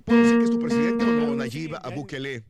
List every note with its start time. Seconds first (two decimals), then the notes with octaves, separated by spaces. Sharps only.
0.10 A#3
0.70 A#3
1.00 A#3